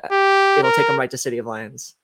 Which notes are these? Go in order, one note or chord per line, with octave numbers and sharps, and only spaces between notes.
G4
A#4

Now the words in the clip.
Uh, it'll take them right to City of Lions.